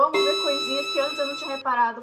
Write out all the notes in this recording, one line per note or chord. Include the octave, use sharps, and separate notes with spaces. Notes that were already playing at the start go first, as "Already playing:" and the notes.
G4 E6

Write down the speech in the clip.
amo ver coisinhas que antes eu não tinha reparado.